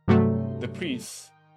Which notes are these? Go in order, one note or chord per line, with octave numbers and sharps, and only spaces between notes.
G2 C3 F#3 A3